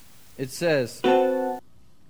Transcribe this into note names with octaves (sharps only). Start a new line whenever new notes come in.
C4 F#4 B4 F#5 A5